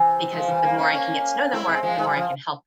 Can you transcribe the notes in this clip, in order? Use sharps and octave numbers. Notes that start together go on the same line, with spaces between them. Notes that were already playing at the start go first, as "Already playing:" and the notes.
Already playing: C3 E3
F3 G#3
E3 G3
G3 A#3
A#3 C#4
A#3 C#4
C4 E4
G#3 C4
F3 G#3
G#3
G3
F3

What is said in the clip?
because the more I can get to know them more the more I can help